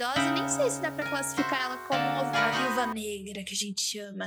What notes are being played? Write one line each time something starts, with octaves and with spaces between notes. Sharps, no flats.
C#3 D#4 E5 F#5 G5 B5
A#4 G#5
F#4 C5 E5
D3 A#3 F#4 A5
A3 A#4 B4 D5 F5 G#5
B3 D#4 F#4 B4 C5 G#5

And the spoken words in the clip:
nem sei se dá pra classificar ela como a viúva negra que a gente chama,